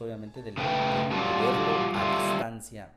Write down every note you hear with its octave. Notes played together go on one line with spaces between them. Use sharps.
C#3 A3 B4 G5
F#3 G3 D4 F4
D3 G3 E4 F4